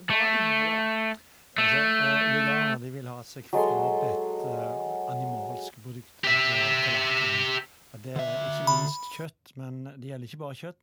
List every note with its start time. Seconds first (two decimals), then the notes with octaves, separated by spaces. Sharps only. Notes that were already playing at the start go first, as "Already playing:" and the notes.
0.10 A3
1.58 A3
3.53 F#3 G#3 A4 C6
6.24 G4 E5
8.16 D3 E5
8.67 B5